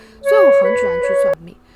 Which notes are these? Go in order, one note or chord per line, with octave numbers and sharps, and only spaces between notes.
C#5
B4
C#5